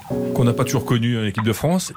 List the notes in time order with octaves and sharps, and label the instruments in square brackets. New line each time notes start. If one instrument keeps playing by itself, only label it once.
[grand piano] B2 F#3 C#4 G#4 C#5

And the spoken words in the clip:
qu'on n'a pas toujours connue en équipe de France.